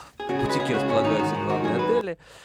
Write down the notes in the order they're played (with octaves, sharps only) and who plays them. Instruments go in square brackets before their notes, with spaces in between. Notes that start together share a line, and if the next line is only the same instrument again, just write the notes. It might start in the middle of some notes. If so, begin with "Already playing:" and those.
[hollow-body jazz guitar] G#4
C#3 F#4
G#4
G#3 B4
C#3 G#4
C#3 F#4
G#2 C#4
D#3 D#4
D#3 F#4
G#2
D#3 F#4
F#2 G#4
B4